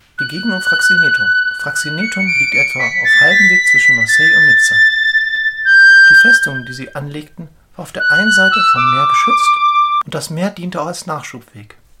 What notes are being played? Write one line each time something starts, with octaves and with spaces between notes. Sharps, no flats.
F#6
F#6
C#7
C#7
D7
C#7
B6
A6
B6
A6
G6
F#6
F#6
E6
D6